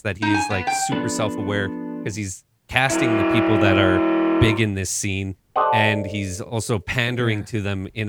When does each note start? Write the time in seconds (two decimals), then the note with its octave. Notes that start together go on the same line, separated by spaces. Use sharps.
0.22 D#4
0.34 G#5
0.50 B3
0.67 G5
0.92 F3 B3 D4 A4 B4
2.90 F#3 E4
5.56 G4 A4 C5 D5 D#5 F#5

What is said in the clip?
that he is like super self aware because he's casting the people that are big in this scene, and he's also pandering Yeah. to them in